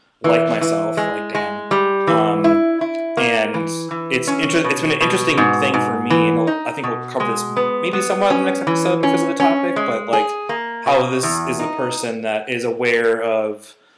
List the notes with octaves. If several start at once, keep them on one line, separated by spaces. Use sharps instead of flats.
E3
E3
G#3
G#3
G3
E3
E4
E4
A#3
E3
E3
C#4
B2
B2
G#2
G#2
E3
D#4
B2
G#3
B3
B3
C#4
E3
C#4
C#4
G#3
G#4
A#3
B2
E2
D#4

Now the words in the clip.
like myself, like Dan, um, and it's inter- it's been an interesting thing for me, and I'll, I think we'll cover this maybe somewhat in the next episode because of the topic, but like how this is a person that is aware of